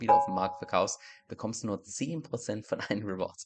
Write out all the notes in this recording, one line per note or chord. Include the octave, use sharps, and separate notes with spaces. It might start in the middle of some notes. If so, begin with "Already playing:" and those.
C#5 G#5 B5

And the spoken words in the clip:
wieder auf dem Markt verkaufst, bekommst du nur 10% von deinen Rewards.